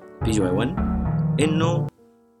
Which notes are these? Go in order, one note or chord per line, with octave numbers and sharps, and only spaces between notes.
A1 F#2 A#2 C#3
C#3
E1 C#2 F#3 A3
A#2 D#3 F3
A#2 F3 G3
A#2 D3 D4